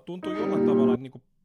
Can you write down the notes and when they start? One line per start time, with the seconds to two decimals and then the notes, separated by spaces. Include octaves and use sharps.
0.23 D#4
0.39 G3
0.55 A#2
0.72 A#2